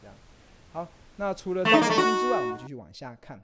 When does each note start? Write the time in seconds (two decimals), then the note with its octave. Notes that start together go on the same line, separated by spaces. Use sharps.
1.65 A3
1.73 D#4
1.81 A#3
1.90 A3
1.98 F#4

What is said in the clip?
这样。好，那除了兆丰金之外，我们继续往下看。